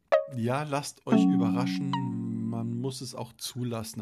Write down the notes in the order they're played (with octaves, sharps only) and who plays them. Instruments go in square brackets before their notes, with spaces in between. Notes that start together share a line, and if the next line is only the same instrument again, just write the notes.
[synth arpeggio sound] C#5 D#5
[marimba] F#3 C#4 [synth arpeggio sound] A3
[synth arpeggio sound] A#5